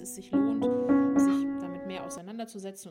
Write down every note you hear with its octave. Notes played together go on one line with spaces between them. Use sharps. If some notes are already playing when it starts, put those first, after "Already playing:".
Already playing: B3
C#4
B3
C#4
C#4